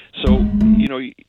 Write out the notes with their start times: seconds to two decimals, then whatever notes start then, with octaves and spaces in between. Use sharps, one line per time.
0.27 G#3
0.61 A3